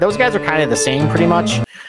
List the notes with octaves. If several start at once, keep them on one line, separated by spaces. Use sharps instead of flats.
D3
A4
A2 G3
G#3 A3
A#2 B3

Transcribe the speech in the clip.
Those guys are kind of the same pretty much.